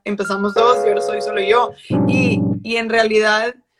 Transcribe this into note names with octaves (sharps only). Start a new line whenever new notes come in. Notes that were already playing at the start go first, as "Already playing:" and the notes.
F6
G#4 B4 C#5 F5
G#2 B2 F3 G3 C#4 D4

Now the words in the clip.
Empezamos dos y ahora soy solo yo. Y, y en realidad